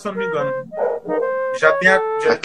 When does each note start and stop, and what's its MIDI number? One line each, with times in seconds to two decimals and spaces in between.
0.15 0.33 70
0.38 0.59 72
0.72 0.96 75
1.07 1.20 63
1.21 1.56 72
1.62 1.81 73
1.85 2.32 69